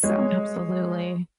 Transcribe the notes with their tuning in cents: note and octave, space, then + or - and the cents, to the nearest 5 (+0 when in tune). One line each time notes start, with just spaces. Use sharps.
G#3 +0 C#5 +0